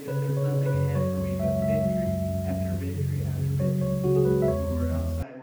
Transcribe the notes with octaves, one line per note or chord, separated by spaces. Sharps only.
C#3 B4
C#3
C#5
C#3
B4
F#2
F#3 C#5
C#2
C#2 E5
C#2 E5
F#3
F#2
F#2
F#2
E3
C#3
C#2
C#3
F#3 C#5
C#2 C#5
C#3 F#4
G#4
C#2 B4
E5
E2 C#5
E2
E3